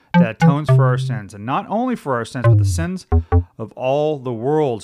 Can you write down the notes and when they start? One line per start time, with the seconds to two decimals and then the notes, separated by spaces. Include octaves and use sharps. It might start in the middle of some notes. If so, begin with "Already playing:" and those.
0.14 F3
0.42 E3
0.69 C3
2.44 A#2
2.53 G#2
2.62 G2
2.71 F2
3.12 E2
3.32 F2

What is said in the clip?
that atones for our sins, and not only for our sins, but the sins of all the world.